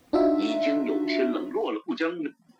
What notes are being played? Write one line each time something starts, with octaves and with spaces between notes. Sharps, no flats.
D4 D#4 F4 F#4 E5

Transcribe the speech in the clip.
已经有些冷落了顾将军。